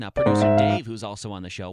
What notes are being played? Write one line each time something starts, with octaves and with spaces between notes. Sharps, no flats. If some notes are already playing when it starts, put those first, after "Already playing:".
D5
G#2 C5
G#2 E5
F5